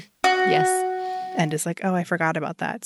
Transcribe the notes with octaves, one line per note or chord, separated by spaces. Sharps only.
F#4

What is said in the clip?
Yes. And is like, oh, I forgot about that.